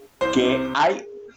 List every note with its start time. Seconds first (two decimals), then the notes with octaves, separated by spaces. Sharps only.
0.21 C2 C5
0.42 C3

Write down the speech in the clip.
Que hay